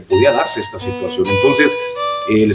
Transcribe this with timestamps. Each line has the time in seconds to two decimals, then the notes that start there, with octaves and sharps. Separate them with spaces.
0.11 A#5
0.80 B3
1.25 B4
1.96 D5